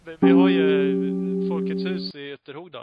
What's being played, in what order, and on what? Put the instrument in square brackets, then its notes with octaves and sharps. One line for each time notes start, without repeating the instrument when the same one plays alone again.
[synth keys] F#3 C#4 G4